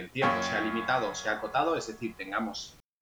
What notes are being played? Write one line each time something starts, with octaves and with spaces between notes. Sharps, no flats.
F#2 A#2 C#5 G5